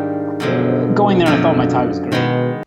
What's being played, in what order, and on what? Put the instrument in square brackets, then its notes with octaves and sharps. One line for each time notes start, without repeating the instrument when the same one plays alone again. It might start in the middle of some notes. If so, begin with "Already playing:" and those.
Already playing: [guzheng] G#2 D#3 G3 A#3 D4
[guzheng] F#2 D3 F3 G#3 [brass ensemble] B2
[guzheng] F#2 D3 F3 G#3
[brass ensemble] B2 [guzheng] D#3 G#3 B3